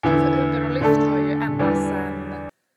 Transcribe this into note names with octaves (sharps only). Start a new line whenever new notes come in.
E2 D3 B3 E4
D3 A3 D4 A4
E2 E3 G3 D4 B4